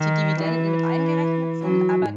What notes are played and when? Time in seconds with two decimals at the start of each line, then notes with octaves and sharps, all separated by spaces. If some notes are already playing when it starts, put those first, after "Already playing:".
Already playing: D#3
0.41 E3
1.62 F#3